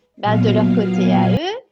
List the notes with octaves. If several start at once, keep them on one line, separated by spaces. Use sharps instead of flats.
A#2 F#3 B3 F5
G#5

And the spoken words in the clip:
bah, de leur côté à eux